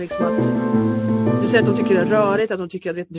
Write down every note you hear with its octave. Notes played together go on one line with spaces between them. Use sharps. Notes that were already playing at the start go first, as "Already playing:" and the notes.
D5
A3 C5
B2
A3
A2
A2
A3
B2 D5
A3
B2
A3
D3
A3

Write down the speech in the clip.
liksom att du säger att de tycker det är rörigt, att de tycker att de vet inte